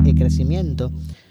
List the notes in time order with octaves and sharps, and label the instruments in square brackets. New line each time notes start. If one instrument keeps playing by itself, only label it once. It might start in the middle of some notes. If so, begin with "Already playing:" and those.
Already playing: [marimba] D#2 D#3 G3 B3